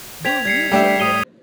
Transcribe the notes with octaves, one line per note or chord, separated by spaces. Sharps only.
C5 G5 G#6 B6 F7
G3 G#6 C7 C#7
G3 A3 D4 G4 E5
A2 D#6 D#7 G7